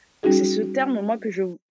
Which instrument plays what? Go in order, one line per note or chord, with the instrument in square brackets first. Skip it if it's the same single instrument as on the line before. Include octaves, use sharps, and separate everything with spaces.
[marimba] G3 C#4 D#4 F#4 G#4